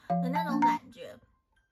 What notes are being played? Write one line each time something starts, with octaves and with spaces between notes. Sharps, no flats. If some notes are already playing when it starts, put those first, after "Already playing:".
F3 F5
A5
A#3 D4
A#5